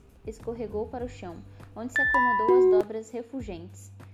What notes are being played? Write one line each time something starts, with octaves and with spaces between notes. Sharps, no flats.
A6
B5
F#4